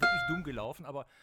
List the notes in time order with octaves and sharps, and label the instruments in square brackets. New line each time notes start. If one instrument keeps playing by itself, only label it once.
[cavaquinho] F5